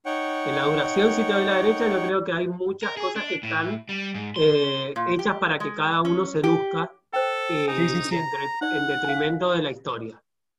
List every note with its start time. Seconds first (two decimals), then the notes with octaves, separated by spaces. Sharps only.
0.06 D#4 C#5 F#5 G5
2.83 A#4
2.97 G#4
3.16 D4
3.43 A2
3.89 G3
4.15 G#2
4.36 C6
4.96 A#2
5.19 G4
5.60 G#3
6.05 C#4
6.44 G4
7.13 A4 C5 G5
7.68 D#4 G#5
8.11 A#5
8.61 D#4 D5 F#5
9.05 F5 G#5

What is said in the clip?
En la duración sí te doy la derecha, yo creo que hay muchas cosas que están eh, hechas para que cada uno se luzca eh, en, detrimento de la historia,